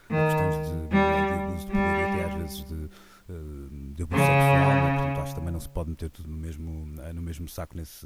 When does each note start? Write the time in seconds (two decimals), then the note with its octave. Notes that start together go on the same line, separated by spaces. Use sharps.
0.11 D#3
0.92 G3
1.71 G3
4.13 C#3